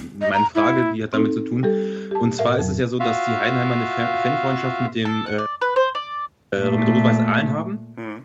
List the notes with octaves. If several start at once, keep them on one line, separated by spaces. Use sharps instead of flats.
D#5
A#5
E4
C4 D#4 A4
G3 G4 A4
G4 A5
A2 A#4 E5 F5
F2 F#3
F4 F#4 E5 F5
A4
F#5
D5
B4
C5
D5
A#2 A3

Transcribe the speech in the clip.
meine Frage, die hat damit zu tun. Und zwar ist es ja so, dass die Heidenheimer eine Fanfreundschaft mit dem äh, äh mit Rot-Weiß Aalen haben hm.